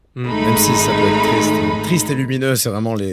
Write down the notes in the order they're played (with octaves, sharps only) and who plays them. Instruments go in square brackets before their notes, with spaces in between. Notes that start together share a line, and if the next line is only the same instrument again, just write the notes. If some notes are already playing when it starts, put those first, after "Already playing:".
[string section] G#1 G#3 A3 D#4 B5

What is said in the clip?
hmm. Même si ça peut être triste. Triste et lumineux, c'est vraiment les.